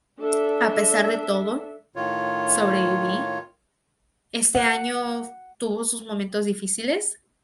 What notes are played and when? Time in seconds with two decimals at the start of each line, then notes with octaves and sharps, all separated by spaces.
0.19 D4 A4 E5
1.96 A2 D#3 F4 C#5
4.55 F#5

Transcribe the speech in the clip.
A pesar de todo, sobreviví. Este año tuvo sus momentos difíciles,